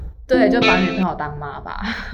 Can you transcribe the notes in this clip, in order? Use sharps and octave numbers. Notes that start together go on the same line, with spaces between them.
C4 F4
A3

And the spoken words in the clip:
对，就把女朋友当妈吧。